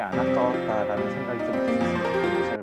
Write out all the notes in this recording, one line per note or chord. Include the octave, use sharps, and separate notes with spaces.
F2 C3 G3 C4
C4
D#4
F4
A#2 G3
D#4
C4
A#3
F2 F3
C5
A#4
G4
F4
G4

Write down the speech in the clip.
안 아까웠다라는 생각이 좀 드셨으면 좋겠는데 잘